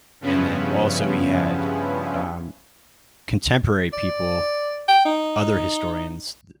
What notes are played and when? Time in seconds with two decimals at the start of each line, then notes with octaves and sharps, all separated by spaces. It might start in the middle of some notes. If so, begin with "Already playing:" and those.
0.21 G2 C#3 F3 B3 C#4 E4
3.93 D5
4.88 G5
5.05 D#4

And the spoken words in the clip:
and then also he had um, contemporary people, other historians.